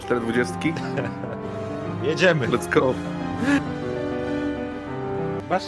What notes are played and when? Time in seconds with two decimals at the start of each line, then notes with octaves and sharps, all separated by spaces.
0.02 G4
0.18 C4
0.33 F3
0.49 F3
0.63 C4
0.78 C3
0.93 G2
1.09 G2
1.24 A3
1.40 A3
1.55 A3
1.69 D3
1.85 F3
2.00 F4
2.15 F3
2.30 F4
2.46 F3
2.60 F4
2.76 D3
2.91 D3
3.05 F2
3.20 C4
3.36 D3
3.51 D3
3.66 B3
3.82 B2
3.96 D4
4.11 B3
4.27 D4
4.41 D4
4.57 B3
4.72 B3
4.87 C3
5.02 G3
5.17 E3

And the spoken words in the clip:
cztery dwudziestki? Jedziemy. Let's go. Masz